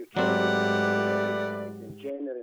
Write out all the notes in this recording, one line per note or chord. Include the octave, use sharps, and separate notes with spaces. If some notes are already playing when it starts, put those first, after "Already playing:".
G#2 F#3 A3 C4 G4 B4 D5 F#5